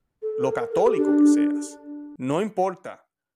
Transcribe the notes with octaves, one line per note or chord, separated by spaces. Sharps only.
A4
A#4
A#4
A4
G4
D4